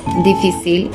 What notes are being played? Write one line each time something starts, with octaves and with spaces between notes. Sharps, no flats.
E2 B2 A3 C#4 A5
G#5
A5